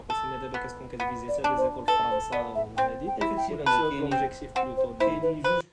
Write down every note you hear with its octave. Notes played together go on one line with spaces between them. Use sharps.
A4
B3
B3 F#5
D5
D4
C5
A4 B4
C5
B3 D5
E5
C4 G5
G5
E4
G5
B4 A5
C4 G5
C4 F#5
C5
E4 C5
B4
B4 C5